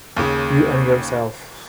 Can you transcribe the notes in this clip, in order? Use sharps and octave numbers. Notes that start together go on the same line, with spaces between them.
D#2 C#3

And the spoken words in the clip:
you and yourself.